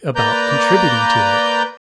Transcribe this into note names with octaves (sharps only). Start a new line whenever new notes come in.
A#3 B4 D5 A#5 G6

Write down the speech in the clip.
about contributing to it.